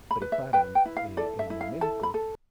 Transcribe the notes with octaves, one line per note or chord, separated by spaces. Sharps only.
B5
B4
E5
B4 G5
G5
E4
F5
A4 D5
E5
E4
F5
A4 A5
B5
A4